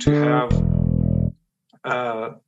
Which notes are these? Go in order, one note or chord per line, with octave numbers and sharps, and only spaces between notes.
D3
E1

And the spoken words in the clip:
to have uh,